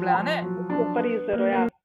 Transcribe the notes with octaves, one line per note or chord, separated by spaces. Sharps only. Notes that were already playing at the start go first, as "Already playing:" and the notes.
Already playing: F3
F3
F#3
D4
B3
A#3
A#3